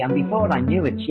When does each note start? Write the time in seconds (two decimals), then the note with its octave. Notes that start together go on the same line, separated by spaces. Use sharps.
0.10 F#3 B4
0.39 F#2
0.68 A3